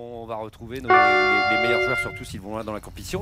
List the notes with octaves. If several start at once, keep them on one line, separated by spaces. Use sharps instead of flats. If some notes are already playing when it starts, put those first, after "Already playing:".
F#4 D5 F5